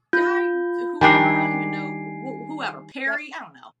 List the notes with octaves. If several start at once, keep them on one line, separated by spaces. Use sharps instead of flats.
F4 G6
D#3 G3 D4 G#5 C7